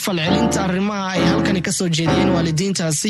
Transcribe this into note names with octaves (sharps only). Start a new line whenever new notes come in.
E2 C#3 F3 A#3 D4
E2 C3 E3 G#3 C#4
E2 C3 E3 G#3 C#4